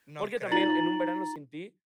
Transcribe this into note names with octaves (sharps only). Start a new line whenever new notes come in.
D#4 F4 A#5 A6 F#7